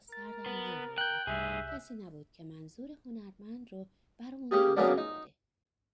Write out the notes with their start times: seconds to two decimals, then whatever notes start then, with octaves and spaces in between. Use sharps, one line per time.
0.12 A#4 A6
0.46 B3
0.98 G5 F#6 G6
1.27 C2 G2 G#4 E5
4.51 A#3 C#4 G4 G#4
4.77 C#3 F#3 A#3 B3 C#4 D4
4.98 D#4